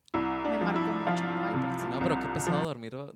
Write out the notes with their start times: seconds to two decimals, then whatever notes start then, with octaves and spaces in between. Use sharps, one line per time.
0.14 C2 E4
0.45 D4
0.61 F3
0.76 E4
1.07 F3 F4
1.54 C3
2.01 C2
2.47 F3